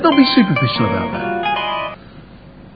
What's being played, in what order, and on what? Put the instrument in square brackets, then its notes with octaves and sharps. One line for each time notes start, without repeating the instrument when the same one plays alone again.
[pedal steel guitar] G5 C6
D5
E3 A#3 A#4 C#5
G3 F4 F#4
G#4 G#5
E4 D5 D#5 B5 C6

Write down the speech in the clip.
not be superficial about that.